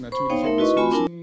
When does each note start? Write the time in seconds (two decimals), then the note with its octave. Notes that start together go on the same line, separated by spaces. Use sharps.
0.12 C5 B5 C#6
0.30 B3 D#4 C5 C#5 F5 G5
0.43 A3 D#4 A#4 E5 C6
0.58 E4 F#4 B4 D#5 C#6
0.77 A3 C4 F4 F#4 G#5 B5
0.91 C4 D4 E4 A#4 G#5 A5